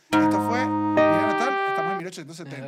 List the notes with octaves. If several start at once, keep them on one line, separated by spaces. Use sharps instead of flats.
G#2 D#4
G4 D#5